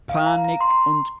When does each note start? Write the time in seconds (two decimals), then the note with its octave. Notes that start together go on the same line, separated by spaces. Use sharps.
0.09 F5
0.27 A#5
0.44 A#5
0.61 C6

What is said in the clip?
Panik und